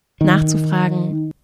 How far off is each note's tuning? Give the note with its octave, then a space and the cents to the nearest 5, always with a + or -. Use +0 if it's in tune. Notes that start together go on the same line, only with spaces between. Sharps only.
D#3 +5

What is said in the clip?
nachzufragen,